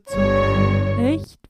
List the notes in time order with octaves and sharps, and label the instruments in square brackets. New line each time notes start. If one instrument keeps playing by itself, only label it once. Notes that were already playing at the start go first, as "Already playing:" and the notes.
[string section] G1 G2 C#5